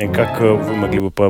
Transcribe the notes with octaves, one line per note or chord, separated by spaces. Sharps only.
F#2 A2 D#3 C4
C3 D#4 E5 G#5 A5
A2 D3 F3 A#3
A2 D#3 C#4 D#4
G#4 F5 B5
D2 C3 F#3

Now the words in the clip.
Как э, вы могли бы